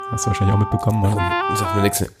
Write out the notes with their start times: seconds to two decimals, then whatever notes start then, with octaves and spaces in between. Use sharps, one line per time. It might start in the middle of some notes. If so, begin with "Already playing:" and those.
Already playing: G4
0.24 G5
0.48 A5
0.71 F5
0.94 A5
1.18 F4 A5
1.30 F4
1.41 G4
1.49 G5
1.64 E4
1.80 F5